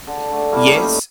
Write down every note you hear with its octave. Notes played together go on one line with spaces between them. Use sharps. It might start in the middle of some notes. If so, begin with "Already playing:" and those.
D3
D3 A3
G3 A3 A#3 E4
C#4 D#4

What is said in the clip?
Y es